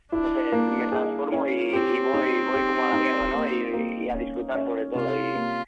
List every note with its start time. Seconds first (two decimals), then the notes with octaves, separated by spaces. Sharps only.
0.12 D4 E4
0.52 A#3
0.92 G#4
1.32 C#4
1.72 C4 G4
2.14 D#4
2.54 G4
2.93 D#4
3.34 A#3
3.73 A#3
4.15 C#4
4.55 C#4
4.95 C3 F4
5.35 A#3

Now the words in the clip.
no sé, me transformo y, voy voy como a la guerra, ¿no? Y, a disfrutar sobre todo. Y,